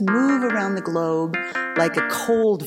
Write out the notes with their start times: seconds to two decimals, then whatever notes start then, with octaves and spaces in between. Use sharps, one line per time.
0.08 F3 A#3
0.29 G3 C4
0.42 C4
0.50 A#3 D4
1.34 C4 F4
1.55 C4 F4
1.76 A#3 D4
1.97 A#3 D4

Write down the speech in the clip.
move around the globe like a cold